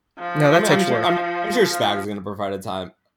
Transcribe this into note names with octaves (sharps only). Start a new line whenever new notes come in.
F3
F3